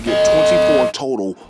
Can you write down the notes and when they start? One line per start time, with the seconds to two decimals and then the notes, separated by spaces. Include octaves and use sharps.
0.07 A4 D#5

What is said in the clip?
get 24 total